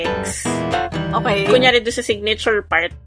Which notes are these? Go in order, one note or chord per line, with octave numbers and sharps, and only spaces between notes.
F#2 G3 A4 B4
E2 A#2 G#3 A#3 B3 E4
F4 A4 C5 C#5 F5 F#5
D#3 E3 G3
C#3 F#3 G3 D#4 G4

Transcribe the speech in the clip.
X. Okay. Kunyari doon sa signature part,